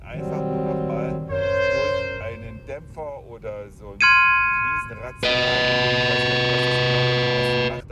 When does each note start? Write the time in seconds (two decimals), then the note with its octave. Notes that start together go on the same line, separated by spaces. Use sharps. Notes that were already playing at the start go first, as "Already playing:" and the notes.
0.14 D#3 F#3 G3 C4
1.30 F#2 A#4 C5 C#5
4.01 C6 F6 G#6 C#7 D#7
5.24 B4 D#5